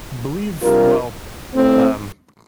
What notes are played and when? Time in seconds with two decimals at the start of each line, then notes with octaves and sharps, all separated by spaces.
0.61 C3 G3 D4 F4 A#4
1.55 A2 A3 C4